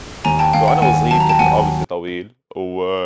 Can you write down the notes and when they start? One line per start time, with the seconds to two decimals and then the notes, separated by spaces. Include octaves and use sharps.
0.25 D#2 G#5 A#5
0.39 G5 A5
0.53 D#2 F5 G5
0.68 F#5
0.82 D#2 F#5 G#5
1.11 F#3 A5
1.20 A#5
1.29 G5 A5
1.39 D#2 F#5 G#5